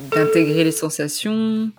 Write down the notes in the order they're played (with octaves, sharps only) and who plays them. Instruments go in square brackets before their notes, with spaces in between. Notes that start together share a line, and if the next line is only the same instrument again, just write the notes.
[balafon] A4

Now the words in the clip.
D'intégrer les sensations.